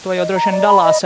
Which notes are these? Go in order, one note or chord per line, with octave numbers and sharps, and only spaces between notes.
D#5
A#5
D5
B5
D#5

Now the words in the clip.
to jau droši vien dalās